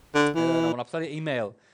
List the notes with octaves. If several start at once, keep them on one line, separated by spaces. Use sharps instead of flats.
D3
E3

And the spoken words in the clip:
nebo napsali e-mail.